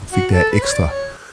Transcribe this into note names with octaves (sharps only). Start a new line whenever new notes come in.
F#4
A4
B4
C#5
D5
C#5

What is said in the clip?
Hun fik det her ekstra,